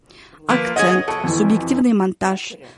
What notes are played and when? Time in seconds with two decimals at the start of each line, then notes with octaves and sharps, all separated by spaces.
0.49 F3 A#3 B4
0.76 G#4 C#5 D#5 F#5
1.08 B2 A4
1.24 F2 E3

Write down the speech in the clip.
Акцент субъективный монтаж